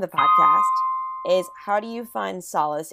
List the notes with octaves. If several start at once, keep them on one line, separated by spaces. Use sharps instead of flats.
C6 D#6